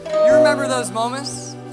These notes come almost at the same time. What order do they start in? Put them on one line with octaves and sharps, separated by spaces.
E4 D#4 D#5